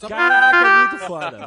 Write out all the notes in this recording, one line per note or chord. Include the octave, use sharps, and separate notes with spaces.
F4
G5
G5
F4
G4